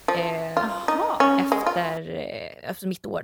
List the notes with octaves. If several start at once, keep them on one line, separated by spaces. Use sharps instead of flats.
F3
F4
D#4
C#4
G#3
F4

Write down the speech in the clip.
Eh, Aha. efter, eh, efter mitt år.